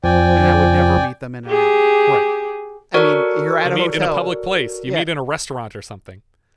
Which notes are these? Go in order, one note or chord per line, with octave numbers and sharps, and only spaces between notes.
F2 F3 D5 G5 G#5
G4 G#4
F#4 A4 A#4 C#5 D5 F#5